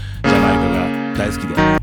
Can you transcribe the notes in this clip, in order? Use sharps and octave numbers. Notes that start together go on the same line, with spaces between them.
C#3 A#3 C#4 G#4
D#3 F#3 D#4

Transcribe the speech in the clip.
ジャマイカが大好きで